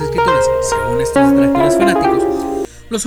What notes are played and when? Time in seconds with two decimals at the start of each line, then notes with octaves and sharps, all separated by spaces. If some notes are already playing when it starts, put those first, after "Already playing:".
Already playing: C#2 C3 G#4 A#4
0.18 A#4
0.28 C5
0.72 A#4
1.16 C#4
1.38 C#4
1.55 F4
1.60 E4
1.82 F4
1.95 G#4
2.04 G4